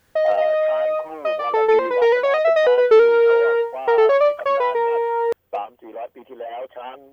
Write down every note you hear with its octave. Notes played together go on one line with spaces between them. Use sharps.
D#5
D#5
D#5
D5
A4
A4
C5
B4
A#4
B4
C#5
D#5
E5
D#5
B4
B4
A4
A#4
A#4
A4
C#5
D5
C#5
B4
A#4